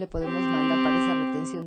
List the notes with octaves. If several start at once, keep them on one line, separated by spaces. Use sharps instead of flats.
C4 G4